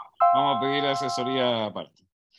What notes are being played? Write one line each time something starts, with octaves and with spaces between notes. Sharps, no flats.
F5 G5 C6 E6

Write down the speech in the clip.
vamos, a pedir asesoría aparte.